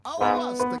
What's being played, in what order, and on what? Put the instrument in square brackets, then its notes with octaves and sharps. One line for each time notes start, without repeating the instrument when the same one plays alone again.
[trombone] G#2 [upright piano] B3 B4
[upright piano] B3 B4